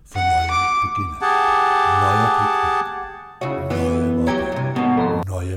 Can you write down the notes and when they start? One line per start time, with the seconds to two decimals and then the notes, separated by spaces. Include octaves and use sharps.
0.15 F#5
0.51 D6
1.21 G4 G#4 F#5 A5
3.41 C#3 E4 F#4 C#5
3.70 E2 E3 B3 E4
4.27 F#3 G4 C#5 A#5 G#6
4.52 G2 C3
4.76 G#2 B2 D#3
4.97 F2 A4 A#5 C6